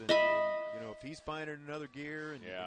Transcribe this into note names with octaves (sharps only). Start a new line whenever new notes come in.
D#5 E5 B5